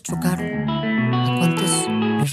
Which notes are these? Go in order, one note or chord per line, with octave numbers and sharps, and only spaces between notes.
E2
E2
G#3
D2
E4
A3
B2
F#4
B3
E3
A4
F#4
A2
G#4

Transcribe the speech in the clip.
chocaron? ¿A cuántos les